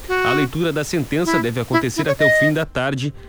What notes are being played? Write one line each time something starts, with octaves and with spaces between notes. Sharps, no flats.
F#4
E4
E4
E4
C#5
D#5